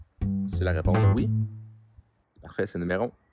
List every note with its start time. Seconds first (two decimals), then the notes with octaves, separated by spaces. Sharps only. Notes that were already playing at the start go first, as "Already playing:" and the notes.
0.21 G2
0.53 F2
0.85 G2
0.94 A2
1.03 G2
1.17 A2